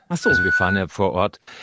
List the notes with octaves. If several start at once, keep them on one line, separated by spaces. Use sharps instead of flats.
F#6